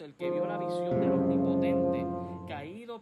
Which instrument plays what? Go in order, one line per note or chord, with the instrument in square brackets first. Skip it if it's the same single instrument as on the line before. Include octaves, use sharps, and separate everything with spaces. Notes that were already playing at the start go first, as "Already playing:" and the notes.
[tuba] G#1 [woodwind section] F3
[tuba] C#2 [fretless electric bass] F#2 A2 C3